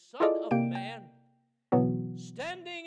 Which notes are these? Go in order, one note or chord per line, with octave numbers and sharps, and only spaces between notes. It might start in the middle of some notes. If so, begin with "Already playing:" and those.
E4 F4 G#4 A4 D5 D#5
C3 A#3 G5 D7
G5
B2 D3 E3 F#3 B3 F#4